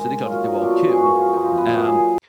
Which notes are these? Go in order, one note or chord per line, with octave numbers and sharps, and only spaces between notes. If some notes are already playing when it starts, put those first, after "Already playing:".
Already playing: G#2 D#3 G#3 A#4
A#2 F#3 F4
D#4
B2 F#3 D4
D#4
G#4
F#2 F3 G#3 F#4
F4
F#2 F3 G#3 D#4
D#4
B3
A#2 F#3
G#4
G#4